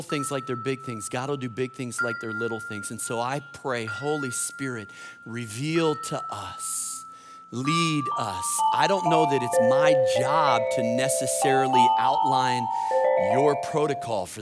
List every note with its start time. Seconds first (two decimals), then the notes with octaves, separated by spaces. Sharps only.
0.09 E6
1.99 F6
3.88 F6
5.76 E6
7.65 D6
8.11 A#5
8.59 A5
9.06 F5
9.53 C5
9.84 C5
10.16 D5
10.48 E5
11.42 G5
11.73 A5
12.04 A#5
12.91 C5
13.04 D5
13.17 E5
13.30 F5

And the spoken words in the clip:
things like they're big things, God will do big things like they're little things. And so I pray, Holy Spirit, reveal to us, lead us. I don't know that it's my job to necessarily outline your protocol for